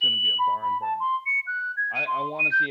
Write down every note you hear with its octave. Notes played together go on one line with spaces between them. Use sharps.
F#7
B5
B5
A5
C6
C#7
F#6
G#6
D#7
C6
D#7
G6